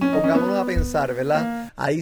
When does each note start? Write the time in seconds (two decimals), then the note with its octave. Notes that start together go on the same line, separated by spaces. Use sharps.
0.01 C#4
0.13 D#4
0.24 C#4
0.35 B3
1.35 A#3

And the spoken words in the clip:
pongámonos a pensar, ¿verdad? Ahí